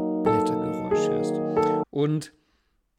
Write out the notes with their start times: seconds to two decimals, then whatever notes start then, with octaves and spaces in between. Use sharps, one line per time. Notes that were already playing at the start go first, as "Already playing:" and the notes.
Already playing: F#3 A#3 D#4
0.26 A4
0.91 D#3 F#3 A#3 D#4 G#4
1.57 A4